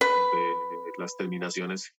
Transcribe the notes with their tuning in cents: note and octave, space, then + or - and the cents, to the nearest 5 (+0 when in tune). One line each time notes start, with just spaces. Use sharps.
B4 +10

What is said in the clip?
de las terminaciones